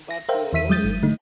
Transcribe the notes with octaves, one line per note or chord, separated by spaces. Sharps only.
A#6
A#4 C5 E5 F5 G5
E2 E3 E5 B6 D#7
F#3 G#3 D#6 G6 A6 D#7
G1
D3 A3 D#4